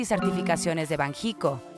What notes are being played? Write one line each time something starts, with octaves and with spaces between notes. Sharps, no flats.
F3 F#3 A#3 G4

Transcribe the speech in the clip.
y certificaciones de Banjico.